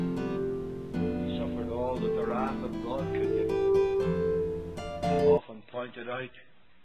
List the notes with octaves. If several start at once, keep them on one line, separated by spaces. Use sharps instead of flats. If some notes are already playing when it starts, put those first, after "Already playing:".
Already playing: D2 C3 F3
G3 B3
F2 D3 F3 B3 D4
D2 C3 F3 A3 C4
G4
F4
E4
B3 D4
F4
C4 E4
G2 E3 E4 G4
F4 A4
G4 B4
G4 B4
F2 E3 A4 C5
D5 F5
F2 D3 F3 D5 F5
A4